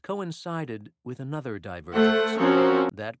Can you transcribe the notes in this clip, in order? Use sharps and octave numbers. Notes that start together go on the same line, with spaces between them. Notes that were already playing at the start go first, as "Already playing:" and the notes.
A3 C5 F#5
F3 C4 C#4 F#4 A#4 C#5